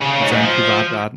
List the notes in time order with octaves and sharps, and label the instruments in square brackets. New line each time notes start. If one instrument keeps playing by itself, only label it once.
[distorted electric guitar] C#3
C#3
G#2
G#2
F3